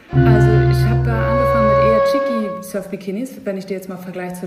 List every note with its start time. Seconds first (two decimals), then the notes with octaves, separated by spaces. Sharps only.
0.13 C#2 C3 F4 F#6
1.16 C#5